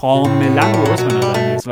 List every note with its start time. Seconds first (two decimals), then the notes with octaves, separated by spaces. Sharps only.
0.14 B2
0.24 A2 C4
0.43 B3
0.62 A3
0.74 G3
0.85 A2 F#3
0.98 B2 F#3
1.10 F#3
1.22 G3
1.34 B2 A3